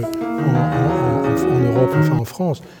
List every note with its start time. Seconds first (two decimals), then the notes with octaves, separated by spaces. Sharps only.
0.03 E4
0.21 A#3
0.38 D#3
0.55 D#2
0.72 E2
0.89 F#3
1.06 C#3
1.24 E2
1.41 F#4
1.58 C#4
1.75 F#3
1.92 D#3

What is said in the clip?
en, en, Europe, enfin en France,